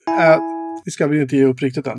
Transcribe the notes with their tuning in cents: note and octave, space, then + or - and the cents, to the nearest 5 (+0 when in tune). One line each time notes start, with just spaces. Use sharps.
E4 +0 G#5 +0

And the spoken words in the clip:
eh, vi ska väl inte ge upp riktigt än.